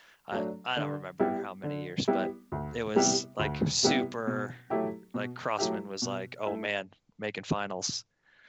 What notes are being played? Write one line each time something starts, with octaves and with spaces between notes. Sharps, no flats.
F#3 A3 D4
D3
G3 B3 E4
D3
G3 B3 E4
D2
C3 G3 B3 E4
D2
C3 G3 B3 E4
B2
F#3 A3 E4 G4
B2
F#3 A3 E4 G4
B2
A3 E4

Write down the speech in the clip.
I I don't remember how many years but it was like super like Crossmen was like oh man making finals